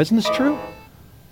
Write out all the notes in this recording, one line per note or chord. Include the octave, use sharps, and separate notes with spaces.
G#2 E3 A3 A4 D#5 B5 D6